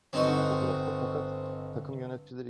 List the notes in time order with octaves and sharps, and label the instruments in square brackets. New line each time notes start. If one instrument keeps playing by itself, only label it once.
[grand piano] G1 D#5 [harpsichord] C4 D#4 F#4